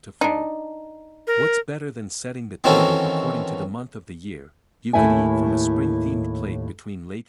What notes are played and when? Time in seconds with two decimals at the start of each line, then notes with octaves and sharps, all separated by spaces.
0.21 D4 D#4
1.27 A#4
2.64 D#3 E3 C4 C#4 F#4 A4
4.93 D#2 A2 E4 E5 G#5